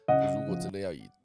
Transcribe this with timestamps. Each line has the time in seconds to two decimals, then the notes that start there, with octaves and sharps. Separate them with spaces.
0.08 C#3 D#5 F#5
0.48 F3